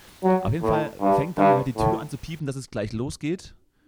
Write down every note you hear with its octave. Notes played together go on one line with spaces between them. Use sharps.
F#3
A2
G2
G2
A2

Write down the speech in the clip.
Auf jeden Fall fängt dann halt die Tür an zu piepen, dass es gleich losgeht.